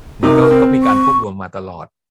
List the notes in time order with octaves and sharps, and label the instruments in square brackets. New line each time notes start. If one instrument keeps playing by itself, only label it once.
[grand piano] C3 D#4 [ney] A#4
[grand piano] C4
[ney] C#6